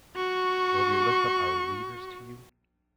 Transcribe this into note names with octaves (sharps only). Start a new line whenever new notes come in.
F#4 C#6